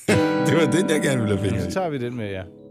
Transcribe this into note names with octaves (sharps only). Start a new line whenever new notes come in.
D3 D#3 G3 C#4 B4